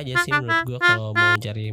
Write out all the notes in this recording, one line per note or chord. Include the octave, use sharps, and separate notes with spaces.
F4
D4
E4
F4
F4